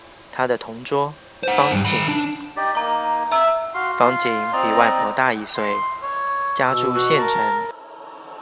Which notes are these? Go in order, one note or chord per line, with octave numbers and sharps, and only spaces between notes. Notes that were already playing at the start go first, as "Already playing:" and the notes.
C5 F#5
E2 G2
D#3 B5
D4
D#4 G4 D5
A#3 D#4 A#5 D6
E5 A#5 E6
F#4 F5 C6
F4 C6
C4 D5 D#5 A#5
C6
C#5
B2 E6
F#4
A#4 A5